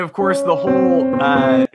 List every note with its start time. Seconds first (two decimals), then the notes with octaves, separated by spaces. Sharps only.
0.21 C#4
0.67 C4
1.13 C4
1.35 C4